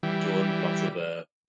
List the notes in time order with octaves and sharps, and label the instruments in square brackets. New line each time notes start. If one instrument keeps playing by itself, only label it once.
[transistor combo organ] E3 G3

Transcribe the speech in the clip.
Jund, lots of uh,